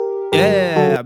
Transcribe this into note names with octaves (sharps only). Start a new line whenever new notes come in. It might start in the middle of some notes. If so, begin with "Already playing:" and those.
Already playing: G4 A#4
G2 D3 F#3 G4 A#4
D3 F#3 F#4 A4